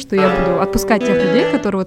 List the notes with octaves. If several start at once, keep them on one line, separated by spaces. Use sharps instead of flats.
D3
C#3 G3
E3 B3
C#4
D4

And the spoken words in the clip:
что я буду отпускать тех людей, которые